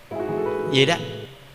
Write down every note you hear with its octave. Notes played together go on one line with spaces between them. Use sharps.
G#2 E4 G#4
F#4
E3 G#3 G#4
A4
G#2 B4
E3 G#3
A2
E3 G#3